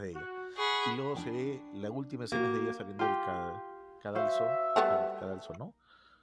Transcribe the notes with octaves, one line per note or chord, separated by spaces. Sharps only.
F#4
G#4 F#5 B5 C#6
D4 G5 A5
A#3 F#4 G4
F4 G4
F#4 C5 E5 F5
G3 A3 B3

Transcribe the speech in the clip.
de ella. Y luego se ve la última escena es de ella saliendo del ca- cadalso, cadalso, ¿no?